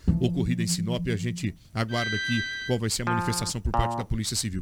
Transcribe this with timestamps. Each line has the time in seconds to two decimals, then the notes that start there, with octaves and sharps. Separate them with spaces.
0.08 E3 F3
1.92 G6 B6
3.07 F3
3.74 A#2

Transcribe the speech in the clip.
ocorrida em Sinop. A gente aguarda aqui qual vai ser a manifestação por parte da Polícia Civil.